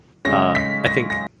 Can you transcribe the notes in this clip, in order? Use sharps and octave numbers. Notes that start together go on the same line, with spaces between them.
C#3 G#3 C#4 A#6
B6
A#6
A#6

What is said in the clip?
uh, I think